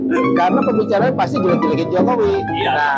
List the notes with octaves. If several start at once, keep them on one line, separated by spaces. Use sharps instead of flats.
C6
C3 C#6
D6
D#3 G3 A#3 C#4 D#6
E6
C3
D#3 G3 A#3 C#4
C3
D#6
D#3 G3 A#3 C#4 D6
B5
C3
D#3 G3 A#3 C#4
F2
G5
C#3 E3 G#5
A5